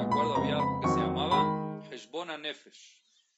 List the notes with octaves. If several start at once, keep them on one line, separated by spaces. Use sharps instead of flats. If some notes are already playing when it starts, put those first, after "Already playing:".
Already playing: B1 A#2 G#3 B3
B5
F2 C#3 G#3 B3 A#5
B5
F2 D#3 F#3 C#6
D#3 G#3 B5